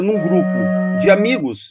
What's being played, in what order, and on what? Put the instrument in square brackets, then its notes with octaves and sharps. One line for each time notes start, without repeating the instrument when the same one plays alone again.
[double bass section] F#3 [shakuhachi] D#5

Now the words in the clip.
num grupo de amigos,